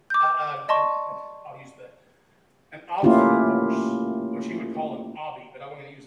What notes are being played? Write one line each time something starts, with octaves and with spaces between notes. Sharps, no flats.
D6 G6
D5 D#5 A5 C6 C#6
A3 A#3 C#4 E4 F4 G4